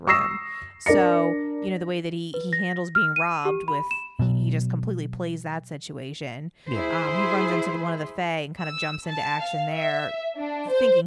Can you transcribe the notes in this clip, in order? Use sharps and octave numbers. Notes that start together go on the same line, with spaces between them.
C#6 D#6 E6 A#6 C7 E7
D4 A#4 D5 A#6 C#7
B4
A#6
F6
D#7
G4
B5
E7
B2 F#3
E4 G#4 C5
E6
A5
F5
E5
D4
C5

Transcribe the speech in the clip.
room. So you know the way that he he handles being robbed with he, he just completely plays that situation. Yeah. um he runs into the one of the fae and kind of jumps into action there thinking